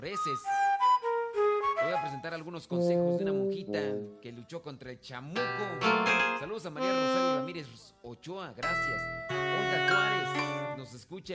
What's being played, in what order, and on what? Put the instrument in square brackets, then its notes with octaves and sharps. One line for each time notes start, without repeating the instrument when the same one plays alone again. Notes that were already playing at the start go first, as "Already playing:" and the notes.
[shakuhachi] D#6
G5
B5
A#4
G#4
C#6
E5
G#5
[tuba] F3
G3
G#2
[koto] B2 G4
F#3 A3 A#3 F4
G#4 A#4 C5 G#5
G#4
[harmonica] C4
[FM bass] E1 [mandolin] E5
[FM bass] C#3 [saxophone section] F#4
[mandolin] F6 G6
D4 D6